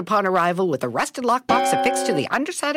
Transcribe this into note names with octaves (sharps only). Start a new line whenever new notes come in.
C4 F#4 C#5 G5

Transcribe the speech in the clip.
upon arrival with a rusted lockbox affixed to the underside